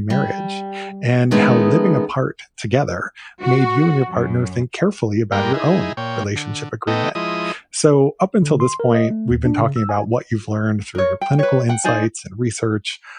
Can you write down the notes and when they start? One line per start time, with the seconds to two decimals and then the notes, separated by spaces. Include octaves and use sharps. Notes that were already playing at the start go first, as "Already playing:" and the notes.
0.10 G3
1.31 D#3 G#3 A3 B3 C#4
3.41 F#4
4.10 F#2
5.32 G2 G3 G#3 A#3 A#4 G5
5.54 D#4 E4 G#4
5.97 A#2 C#5 G5
6.36 D3
6.87 A3 B3 D#4 A4 D#5 G5
7.15 F3 G#3 E4 D#5 D#6
8.42 D3
8.60 C6
8.80 A#4
8.95 D#5
9.11 A3
9.30 D#2
9.45 D4
9.59 C#3
9.76 E6
9.89 G#5
10.95 A#4 C#5
11.21 G5
11.39 B4 C#5
11.69 F#5 G5
11.84 D#4 C5 D5 G#5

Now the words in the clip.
marriage and how living apart together made you and your partner think carefully about your own relationship agreement. So, up until this point, we've been talking about what you've learned through your clinical insights and research.